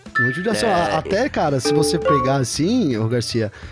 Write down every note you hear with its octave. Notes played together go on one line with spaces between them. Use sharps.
E6 A6
D4 A4
C5 C#6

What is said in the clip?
Judiação. É... Até, cara, se você pegar assim, ô Garcia,